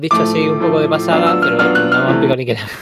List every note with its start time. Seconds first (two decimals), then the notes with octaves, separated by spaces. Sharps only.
0.11 A2 F3 A3 D6
0.60 A2 F3 A3
1.10 F#3 B3 D4 F4
1.26 E6
1.42 F6
1.59 F#3 B3 D4 F4 F6
1.75 F#6
1.92 F6
2.08 C3 E3 A3